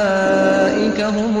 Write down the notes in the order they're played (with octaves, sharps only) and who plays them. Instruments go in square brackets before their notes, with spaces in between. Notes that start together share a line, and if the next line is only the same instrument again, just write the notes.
[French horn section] G2 D3 C4 D#4